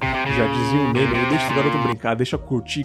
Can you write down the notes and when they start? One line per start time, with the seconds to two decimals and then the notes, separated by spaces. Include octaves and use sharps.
0.03 C3
0.14 C3
0.26 C#3
0.96 A#2
1.15 C3
1.32 C3
1.50 A#2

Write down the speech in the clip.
Já dizia o meme aí, deixa os garotos brincar, deixa curtir.